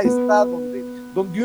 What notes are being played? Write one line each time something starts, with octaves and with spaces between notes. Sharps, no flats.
B3